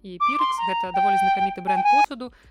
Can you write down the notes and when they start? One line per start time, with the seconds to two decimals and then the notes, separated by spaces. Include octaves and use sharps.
0.20 D6
0.39 C6
0.57 A#5
0.94 G5
1.67 G#5
1.75 G5
1.83 G#5